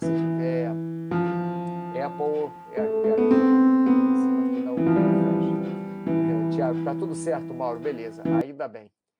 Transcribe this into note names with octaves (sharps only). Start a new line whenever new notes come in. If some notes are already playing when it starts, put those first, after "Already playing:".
E3
F3
A3
A3
B3
C4
B3
E3
F3
G3
E3
E3